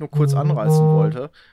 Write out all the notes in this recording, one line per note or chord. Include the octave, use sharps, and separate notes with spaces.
D3
C#3
D3
D#3